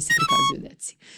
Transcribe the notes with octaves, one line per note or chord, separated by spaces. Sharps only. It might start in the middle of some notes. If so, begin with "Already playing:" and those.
A#6
E6
C#6